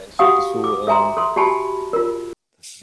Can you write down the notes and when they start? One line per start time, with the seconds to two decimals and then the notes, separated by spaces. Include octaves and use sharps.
0.19 F#4 G4 F5 F#5 G#5 D#6
0.64 D6
0.87 A4 E5 G#5 A#5 C6
1.17 A4 C6
1.36 F#4 G4 G#5 A5 B5
1.93 F4 A#4